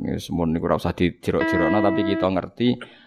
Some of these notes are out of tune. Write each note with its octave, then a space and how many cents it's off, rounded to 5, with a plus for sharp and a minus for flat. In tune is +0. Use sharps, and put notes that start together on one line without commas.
E4 -20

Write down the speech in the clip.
Wis mun niku ora usah dijerok-jerokno tapi kita ngerti